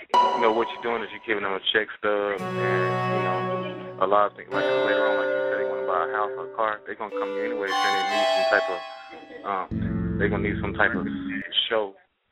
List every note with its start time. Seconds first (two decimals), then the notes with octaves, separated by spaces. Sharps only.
0.14 B5
2.38 B2 F#3 F#4
4.52 C3 D4
7.12 D4 B4
7.69 F#5 G5 C6 C#6 A6
8.09 E5 G#5
9.71 C2 F2 A2
10.93 G#3 C#4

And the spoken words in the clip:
You know what you're doing is you're giving them a check stub, and you know a lot of things. Like, cause later on, like you said, they want to buy a house or a car. They're gonna come to you anyway, saying they need some type of, um, they're gonna need some type of show.